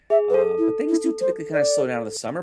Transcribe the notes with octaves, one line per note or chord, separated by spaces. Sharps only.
G#4 E5
B4
A4 C5
E4
E4
E4
C5
D5